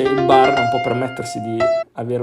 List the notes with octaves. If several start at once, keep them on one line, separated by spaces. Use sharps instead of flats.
G4
F4
G4
F5
F5
E5